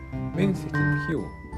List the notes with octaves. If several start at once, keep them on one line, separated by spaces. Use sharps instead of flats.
C3
D3
D#3
D3 C6 G6 A#6